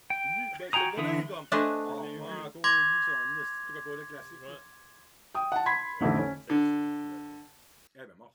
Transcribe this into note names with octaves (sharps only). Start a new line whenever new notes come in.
G5
F#4 G5 G#5 A#5 D#6
D3 E3 E5 D#6
A3 D4 G#4 B4 C5 D#5
C6 D6 G#6 A#6 F7
G5 D#6
F#5 A5
B5 C6 G#6 B6
A1 F2 D3 A3
C#4
D3